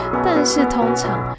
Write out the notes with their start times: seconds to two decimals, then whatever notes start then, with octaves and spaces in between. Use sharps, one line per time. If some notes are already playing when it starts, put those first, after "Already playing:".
Already playing: B1 E4 G#4
0.13 B3 C#4 F#4
0.36 B3 E4
0.49 F#4
0.58 B3 E4
0.81 B2 C#4 F#4
1.04 B1 E4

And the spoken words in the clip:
但是通常。